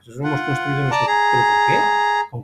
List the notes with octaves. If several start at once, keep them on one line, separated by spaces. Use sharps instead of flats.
F4 F#5
D5 A5 A#5
G#4 A#5